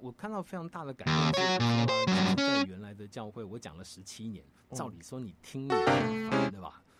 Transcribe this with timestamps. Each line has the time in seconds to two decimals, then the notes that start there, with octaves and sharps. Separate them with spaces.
1.07 D#2
1.34 F#4 C#5
1.60 A#2
1.89 C5
2.07 G2 F#3
2.38 C#4
5.70 F#4 A4
5.86 G1 C3 D4 A#4 F5 G5
6.00 A3
6.31 C3 G#3 C#4 E4